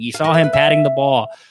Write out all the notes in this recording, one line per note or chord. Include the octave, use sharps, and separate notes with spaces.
F5
A#4
E5
B4
E5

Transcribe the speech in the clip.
You saw him patting the ball,